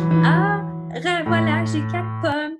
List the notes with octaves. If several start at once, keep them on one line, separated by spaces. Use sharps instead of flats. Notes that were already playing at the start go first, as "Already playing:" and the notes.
Already playing: E3 F#3
E3
F#3
A2